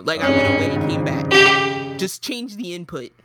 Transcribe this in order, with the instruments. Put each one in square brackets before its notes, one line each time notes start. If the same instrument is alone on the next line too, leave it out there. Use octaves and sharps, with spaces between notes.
[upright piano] F2 [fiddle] C#4
[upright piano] G#2
G2
F2
C#3
D#3
F3
C#3
[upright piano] C#3 [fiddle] G4